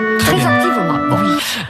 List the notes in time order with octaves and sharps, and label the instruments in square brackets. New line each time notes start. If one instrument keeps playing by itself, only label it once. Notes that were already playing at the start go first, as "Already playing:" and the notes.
Already playing: [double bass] A3 [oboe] F#4
[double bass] B3
[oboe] D5
E5
[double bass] D4
[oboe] E5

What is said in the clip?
très, activement. Oui.